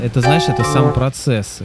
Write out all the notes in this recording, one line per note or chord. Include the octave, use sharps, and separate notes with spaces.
F#4 D5 F5 G5 G#5 G6
D3 C4 D6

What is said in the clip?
Это, знаешь, это сам процесс.